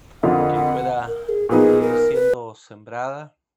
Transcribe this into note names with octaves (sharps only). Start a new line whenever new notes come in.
F2 D3 F3 A#3 F4 F#5
F#5
A#4
G#4
A#2 F3 B3 D#4 G#4
A#4
B4